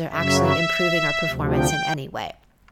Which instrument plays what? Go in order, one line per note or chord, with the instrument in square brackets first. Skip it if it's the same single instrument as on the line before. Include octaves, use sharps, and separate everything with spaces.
[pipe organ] F#2 C#3 F#3 E5
E5
D2 C3 F3
G5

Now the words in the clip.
are actually improving our performance in any way.